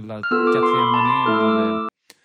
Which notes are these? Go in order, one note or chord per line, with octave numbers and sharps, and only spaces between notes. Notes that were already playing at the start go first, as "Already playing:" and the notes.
F6
B3 F4 A4 E6
D6
C6
B5
A5
D6
C6
A3 E4 A4 F6
E6
D6
E6